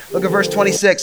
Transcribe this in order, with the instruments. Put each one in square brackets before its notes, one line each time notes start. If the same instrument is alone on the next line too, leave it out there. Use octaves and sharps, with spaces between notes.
[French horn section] D3 F3 A#3 G4